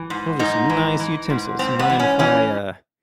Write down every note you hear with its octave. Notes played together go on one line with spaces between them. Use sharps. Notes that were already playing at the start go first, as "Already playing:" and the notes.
Already playing: E3
G#2
G#2 D#4
E3
E3
G#2
G#2 C4
B3
E3
C#4
E3 C#4